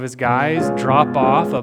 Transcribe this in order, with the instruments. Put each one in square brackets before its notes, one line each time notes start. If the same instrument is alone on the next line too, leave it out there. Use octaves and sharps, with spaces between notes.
[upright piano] B2
G#3 C#4 F4
B2
G#3 C#4 F4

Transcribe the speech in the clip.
his guys drop off a